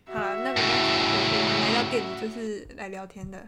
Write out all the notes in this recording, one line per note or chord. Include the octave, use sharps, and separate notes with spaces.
F#4 E5
A2 C#3